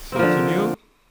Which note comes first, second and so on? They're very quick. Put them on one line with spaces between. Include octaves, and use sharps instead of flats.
C4 A#3 F3 D3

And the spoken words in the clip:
So Sunil